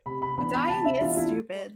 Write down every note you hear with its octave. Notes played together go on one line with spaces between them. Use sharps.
C3 B5
B5
E3 B3 D4 B5
B5
C3 A5
E5
E3 B3 D4 F4
E4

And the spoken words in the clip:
Dying is stupid.